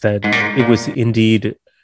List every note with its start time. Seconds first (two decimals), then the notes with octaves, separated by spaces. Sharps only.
0.24 G#2
0.32 A#2
0.40 G#2
0.60 A#2